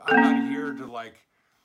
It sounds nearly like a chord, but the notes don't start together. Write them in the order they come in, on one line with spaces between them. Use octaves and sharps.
A4 C4 A#3 C#4